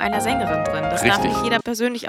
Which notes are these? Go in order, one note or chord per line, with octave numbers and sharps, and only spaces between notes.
F5
G#2 F3 A#3 G5
F5
D#5
C#5
F5
G5
C3 F3 G#3 D#4 G#5
D#6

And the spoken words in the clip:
einer Sängerin drin. Das darf Richtig. nicht jeder persönlich